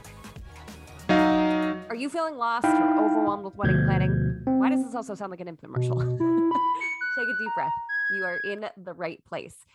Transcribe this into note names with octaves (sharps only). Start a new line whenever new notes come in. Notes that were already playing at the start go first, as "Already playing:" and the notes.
F#3 D#4 F5
D#4 E4 F5 G5 B5
D2 B2 F3 G6 G#6
C4
B2
E4
B5
C#7
F#6
A#5
G#6